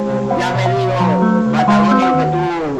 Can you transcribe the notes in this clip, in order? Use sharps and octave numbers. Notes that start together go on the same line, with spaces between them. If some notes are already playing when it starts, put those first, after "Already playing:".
Already playing: G#3
C2
B3 F5
B2
F5
B2
F#3
A3
C#2
F#5
G#3 F5
C4
F#5
D#2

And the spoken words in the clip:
Ya me dijo Patagonio que tú